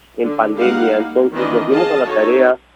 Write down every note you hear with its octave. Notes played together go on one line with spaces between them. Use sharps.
D3
G3 G#3 D#4 F5 F#5
A#3
D#3 E3 B3 C4 D4 D#5
G#4 D#5 F5 A5
D#4 F#4 A4 C#5